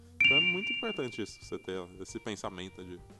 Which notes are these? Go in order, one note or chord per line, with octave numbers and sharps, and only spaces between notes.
D7 F7